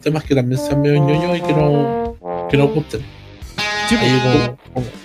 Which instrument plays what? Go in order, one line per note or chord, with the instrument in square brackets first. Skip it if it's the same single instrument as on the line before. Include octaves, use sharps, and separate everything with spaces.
[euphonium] D4
F3
F3
A#3
F2
A3
[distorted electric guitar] G#3